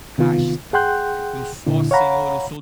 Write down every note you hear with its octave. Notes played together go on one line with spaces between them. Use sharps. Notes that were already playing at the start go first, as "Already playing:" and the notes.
C3 D#3 B3 F4
G#4 F#5 G5 C6 F#6 G6
A#2 D3 E4
C#5 F5 F#5 A#5 B5